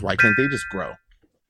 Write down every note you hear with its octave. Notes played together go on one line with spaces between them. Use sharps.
F6 G6 A6 B6 D#7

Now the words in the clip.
Why can't they just grow?